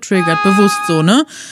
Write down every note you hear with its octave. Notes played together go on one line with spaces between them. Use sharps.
G#5 D#6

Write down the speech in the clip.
triggert, bewusst so, ne?